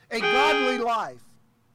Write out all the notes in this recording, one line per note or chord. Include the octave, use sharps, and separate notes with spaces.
G#4 G5